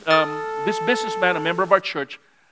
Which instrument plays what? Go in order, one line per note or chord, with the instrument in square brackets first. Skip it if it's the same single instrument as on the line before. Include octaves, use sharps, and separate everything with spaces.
[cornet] A4 [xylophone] D#6 F6 A6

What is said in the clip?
Um, this businessman, a member of our church,